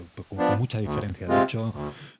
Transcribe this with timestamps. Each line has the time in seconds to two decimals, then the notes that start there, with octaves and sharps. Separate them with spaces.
0.38 F3 B3 D4
0.84 D2
1.28 C3 G#3 C4 F4
1.73 D2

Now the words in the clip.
con, con, mucha diferencia. De hecho,